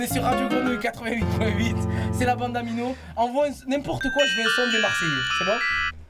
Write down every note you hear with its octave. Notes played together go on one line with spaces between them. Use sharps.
A1 C#4 F5
G#3 F4 C#5
F#3 D#4
G#3 F6
F2 A2 F3
G6
G6 A#6 D#7 E7 F#7
D6 F6 F#6 A6 F#7
G#6 D7 E7 F#7
D6 E6 D#7
B6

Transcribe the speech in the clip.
est sur Radio Grenouille 88.8. C'est la bande Amino. Envoie n'importe quoi, je veux un son des Marseillais. C'est bon?